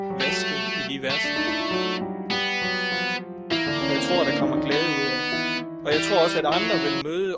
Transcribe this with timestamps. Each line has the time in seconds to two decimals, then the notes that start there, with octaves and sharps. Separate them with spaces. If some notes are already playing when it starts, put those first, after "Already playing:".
Already playing: G3 G4
0.10 F#3 F#4
0.21 A3
0.29 F#3 F#4
1.11 A3
1.24 D4
1.36 D#4
1.47 E4
1.60 F4
1.71 F#3 F#4
2.01 G3 G4
2.30 G3 B3 G4
2.62 F#3 F#4
2.91 F3 F4
3.51 E3 A#3 E4
3.66 D3 D4
3.81 C#4
3.97 C4
4.12 C#4
4.27 D3 D4
4.41 D#3 D#4
4.57 D#3 D#4
4.72 B3
5.32 E3 E4
5.93 E3 G3 E4
6.47 E4
6.53 F3 F#3 F4
6.73 E3 E4
6.86 E4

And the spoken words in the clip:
vasket i de vers her. Så jeg tror, der kommer glæde ud af det. Og jeg tror også, at andre vil møde